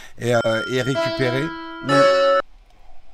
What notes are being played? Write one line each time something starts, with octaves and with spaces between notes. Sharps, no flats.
F6
E4
C#4 F#4 C#5 E6 A6